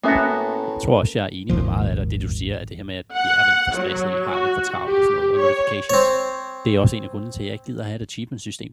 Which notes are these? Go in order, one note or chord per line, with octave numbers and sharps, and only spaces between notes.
A2 A#3 B3 C#4 F#4 E5
G#1 D#2 A#2 F3
F#5
F#3
F#4
G4
C#5
C4 C#5